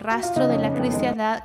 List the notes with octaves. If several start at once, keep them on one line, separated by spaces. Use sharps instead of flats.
F#4
F4
C#3 D#4
F2
C#4
C#3
B3
F2
D#3 G#3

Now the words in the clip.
rastro de la cristiandad